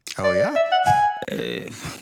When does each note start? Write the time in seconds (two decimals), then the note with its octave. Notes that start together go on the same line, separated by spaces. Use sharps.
0.24 D5
0.56 E5
0.71 F#5
0.86 G#5